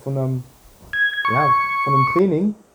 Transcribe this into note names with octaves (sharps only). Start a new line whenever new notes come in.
G#6
C#6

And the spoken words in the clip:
von einem, ja, von einem Training,